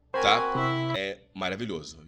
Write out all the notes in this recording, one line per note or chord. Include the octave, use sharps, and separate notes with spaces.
C4 F#4 A#4 C5 G#5 B5
C3 E4 E5